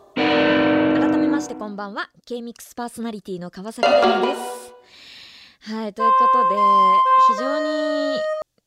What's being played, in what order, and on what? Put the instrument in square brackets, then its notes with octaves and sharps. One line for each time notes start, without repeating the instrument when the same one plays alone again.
[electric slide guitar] C4 D#4 A#4 B4 D5 F#5
[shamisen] B3 D5 F5
A#3 F#4
B4
[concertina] C5
C6
C5
D#5